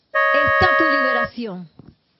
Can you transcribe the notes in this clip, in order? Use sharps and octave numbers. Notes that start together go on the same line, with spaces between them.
C#5 D#5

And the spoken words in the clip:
está tu liberación.